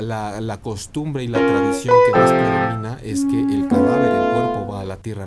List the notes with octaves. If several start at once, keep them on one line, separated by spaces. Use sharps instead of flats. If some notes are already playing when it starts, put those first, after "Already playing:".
C#4 F4 A#4
B4 B5
C3 F3 A4 G5 E6
C#4
A3 B3 D#4 F4